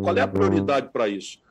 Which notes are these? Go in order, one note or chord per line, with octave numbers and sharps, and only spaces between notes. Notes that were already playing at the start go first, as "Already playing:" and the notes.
Already playing: G2
G2